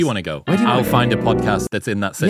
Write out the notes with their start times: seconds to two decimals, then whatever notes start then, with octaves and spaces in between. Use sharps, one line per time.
0.48 G#3 A#3 F4 G#4 D#5
0.79 A#1 B2 F3 D4 E4 A#4 B4
1.23 B1 D#4 F#4 G4